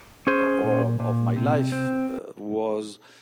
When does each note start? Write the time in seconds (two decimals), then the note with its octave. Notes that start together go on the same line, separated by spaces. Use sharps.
0.27 C#4 G#4 C5
0.64 A#2
1.00 A#2
1.36 C3
1.72 C4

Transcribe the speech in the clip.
or of my life uh, was